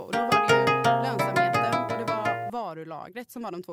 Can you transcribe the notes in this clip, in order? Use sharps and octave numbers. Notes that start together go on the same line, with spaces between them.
A#3 G4
G#4
C3 A#4
G#4
C3 A#3
G3 E4
F4
A#2 G#4
E4
A#2 E4
E4
A#2 F4